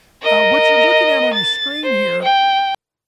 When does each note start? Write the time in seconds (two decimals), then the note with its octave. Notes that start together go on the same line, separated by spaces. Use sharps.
0.22 A#4 D#5
1.34 A6
1.83 C5
2.22 G5